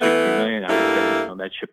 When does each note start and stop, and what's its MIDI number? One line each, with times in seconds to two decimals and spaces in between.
0.01 0.42 52
0.01 0.42 57
0.01 0.42 59
0.69 1.23 43
0.69 1.23 57
0.69 1.23 58
0.69 1.23 64